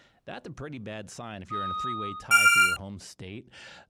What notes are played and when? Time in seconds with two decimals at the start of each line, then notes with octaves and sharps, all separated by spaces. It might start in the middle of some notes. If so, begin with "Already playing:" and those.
1.51 D#6
2.31 F6 D7